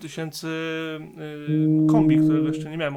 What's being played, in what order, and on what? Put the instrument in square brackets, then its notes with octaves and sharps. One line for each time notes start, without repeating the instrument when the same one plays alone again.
[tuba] D#3